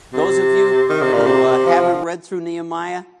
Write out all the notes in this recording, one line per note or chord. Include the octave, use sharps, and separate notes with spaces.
C3
D#3
C3
A#2
C3
F3